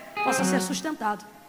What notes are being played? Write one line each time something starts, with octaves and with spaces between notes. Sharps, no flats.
G#4
C4
F#3